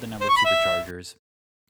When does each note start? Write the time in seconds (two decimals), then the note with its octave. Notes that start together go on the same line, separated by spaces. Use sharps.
0.21 C5
0.29 C#6
0.37 B5
0.45 E5